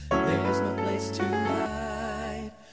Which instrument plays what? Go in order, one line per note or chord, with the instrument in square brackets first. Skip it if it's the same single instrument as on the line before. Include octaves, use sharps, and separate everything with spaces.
[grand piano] F#3 A3 C#4 E4 [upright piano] C#5
[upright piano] B4
A4
F#4
G#4
[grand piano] F#3 C#4 E4 [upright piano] A4